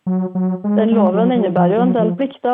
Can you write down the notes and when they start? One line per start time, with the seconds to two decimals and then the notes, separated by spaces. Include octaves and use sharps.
0.06 F#3
0.35 F#3
0.64 G#3
0.92 G#3
1.14 F#3
1.35 F#3
1.57 F3
1.77 F#3
1.99 F3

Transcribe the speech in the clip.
den loven innebærer jo en del plikter